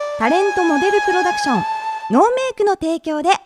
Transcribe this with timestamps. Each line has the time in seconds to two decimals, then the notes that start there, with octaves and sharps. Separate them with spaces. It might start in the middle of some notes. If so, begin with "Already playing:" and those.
Already playing: D5
0.23 G#5
1.54 A5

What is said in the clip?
タレントモデルプロダクションノーメイクの提供で